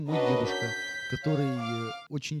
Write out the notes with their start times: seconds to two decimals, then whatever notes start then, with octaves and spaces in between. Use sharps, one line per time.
0.10 C#4 D4 F#4 A#4 B4 D#5
0.51 G6 B6
1.24 C#5 F5
1.62 F5 D6 F6